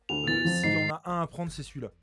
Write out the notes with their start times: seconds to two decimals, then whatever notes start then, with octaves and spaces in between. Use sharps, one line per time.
0.09 D2 D3 F7
0.27 E2 E3 A6
0.45 F2 F3 A6
0.63 G#2 G#3 C7